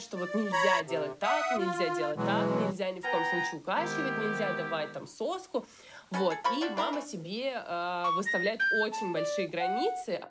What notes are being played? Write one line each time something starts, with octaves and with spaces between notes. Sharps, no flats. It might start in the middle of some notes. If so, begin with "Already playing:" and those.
D5
C#5 A#5 B5
C3
E5 F#5 D#6
F4
B2 E3 F#3 G#3
B3 B4 G5 G#5 A#5
C3 D#3 G#3 B3 E4 G4
C#4 F#4 A4 B4
G#4 A4
F3 A#3 B5 C#6
G3 D4 F4 F#4
D4 E4 A#4
E3 A3
C#6
A#6
G6
A5
D5
F#5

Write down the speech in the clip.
что вот нельзя делать так, нельзя делать так, нельзя ни в коем случае укачивать, нельзя давать там соску, вот, и мама себе э, выставляет очень большие границы, э,